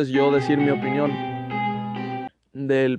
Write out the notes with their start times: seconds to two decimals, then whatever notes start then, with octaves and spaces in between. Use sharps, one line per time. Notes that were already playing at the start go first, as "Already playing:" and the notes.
0.15 C4 G#4
0.32 G#4
0.38 B2 G4
0.60 G#3 F#4
0.83 B2 G#4
1.06 C4 G4
1.28 B2
1.51 G#3 G#4
1.74 B2
1.96 C4 G4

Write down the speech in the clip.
es yo decir mi opinión del